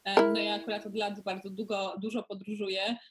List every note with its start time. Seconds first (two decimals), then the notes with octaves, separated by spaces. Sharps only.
0.17 E4 A#4